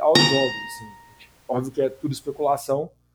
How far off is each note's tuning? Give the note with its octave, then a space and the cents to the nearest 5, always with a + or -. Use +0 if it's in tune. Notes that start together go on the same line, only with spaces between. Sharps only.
A#5 +0